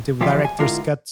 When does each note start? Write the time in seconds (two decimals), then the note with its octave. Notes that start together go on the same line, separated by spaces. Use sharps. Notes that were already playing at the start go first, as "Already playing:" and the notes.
0.21 E3 F3 G3 F4 G4 E5
0.45 G#5
0.59 D3 G#3 E4 F4 A#4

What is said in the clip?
teve o director's cut,